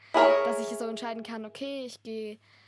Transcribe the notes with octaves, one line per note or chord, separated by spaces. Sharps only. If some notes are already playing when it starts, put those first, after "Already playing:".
E4 G#4 A#4 C#5